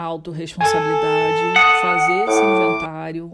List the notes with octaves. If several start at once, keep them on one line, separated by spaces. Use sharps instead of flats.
A4 G#5
F#5 D#6
A2 D6